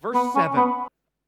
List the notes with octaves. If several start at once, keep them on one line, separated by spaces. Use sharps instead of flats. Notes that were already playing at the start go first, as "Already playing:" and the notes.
B3
C#4
B3